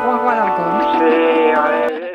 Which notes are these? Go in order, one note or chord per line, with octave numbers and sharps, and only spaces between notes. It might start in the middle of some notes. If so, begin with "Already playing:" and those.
Already playing: B3 D4 A4 B4
A4
F#4
E4
D4
B3
D4
D4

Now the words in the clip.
Juanjo Alarcón. Sí, a ver,